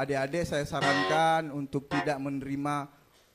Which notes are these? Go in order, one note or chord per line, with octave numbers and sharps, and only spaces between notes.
F#2 F#3
F2 F3